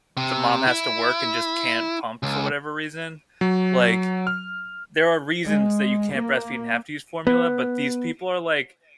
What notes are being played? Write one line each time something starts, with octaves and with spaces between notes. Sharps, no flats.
C3
E4
C#2
F#3
F6
G#3
A#3
B3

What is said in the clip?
the mom has to work and just can't pump for whatever reason. Like there are reasons that you can't breastfeed and have to use formula, but these people are like